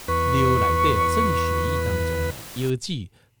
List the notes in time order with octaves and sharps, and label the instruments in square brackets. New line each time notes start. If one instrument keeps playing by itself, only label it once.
[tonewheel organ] E2 B4 [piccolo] C#6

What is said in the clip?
流来的哦，身体血液当中哦，药剂